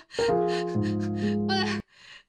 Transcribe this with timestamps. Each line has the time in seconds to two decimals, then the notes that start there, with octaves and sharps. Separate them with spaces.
0.19 A#4
0.28 F3 F4 G#4
0.75 G#2
1.22 G#3